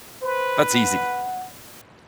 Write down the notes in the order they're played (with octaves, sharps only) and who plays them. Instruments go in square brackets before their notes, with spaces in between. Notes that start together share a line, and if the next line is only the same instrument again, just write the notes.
[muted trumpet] B4 [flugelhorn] C5
[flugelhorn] F#5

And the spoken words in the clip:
That's easy.